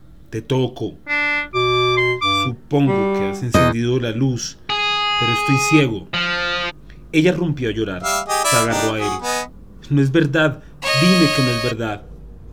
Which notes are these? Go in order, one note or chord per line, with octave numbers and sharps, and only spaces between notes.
D4
B2 D6
C6
G2 D6
G3 F#4
E2 D#5
G#4
F3
G3 E5 F5
G4 G#4 D#5
E4 D5 E5
D4 D#4 G4
F#4 G#4
B3 D#5 G#5
C#5 D#5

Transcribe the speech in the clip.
Te toco. Supongo que has encendido la luz, pero estoy ciego. Ella rompió a llorar. Se agarró a él. No es verdad. Dime que no es verdad.